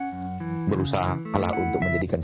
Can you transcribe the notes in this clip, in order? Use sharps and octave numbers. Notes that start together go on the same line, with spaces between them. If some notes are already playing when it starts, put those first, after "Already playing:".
Already playing: C#4 F#5
F#2
E3
C#3
E3
A3
E4 F#5
C#3 E5